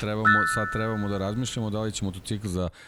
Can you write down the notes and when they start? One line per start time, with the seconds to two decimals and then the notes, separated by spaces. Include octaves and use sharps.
0.25 E6 F#6 A6